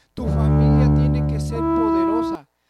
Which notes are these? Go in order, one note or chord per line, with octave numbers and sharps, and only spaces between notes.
D2 D3
E4